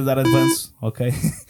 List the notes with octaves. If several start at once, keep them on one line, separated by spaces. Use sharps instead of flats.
E4